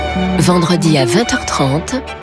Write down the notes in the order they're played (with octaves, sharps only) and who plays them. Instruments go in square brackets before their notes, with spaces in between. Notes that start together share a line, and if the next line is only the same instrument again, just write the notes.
[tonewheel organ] F#3
C6
G3
F4
F#6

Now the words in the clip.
Vendredi à 20h30,